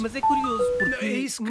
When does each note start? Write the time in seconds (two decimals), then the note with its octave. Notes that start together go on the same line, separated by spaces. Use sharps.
0.23 A5
0.44 D#6
0.59 B4
0.80 A6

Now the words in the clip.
Mas é curioso, porque não é isso que...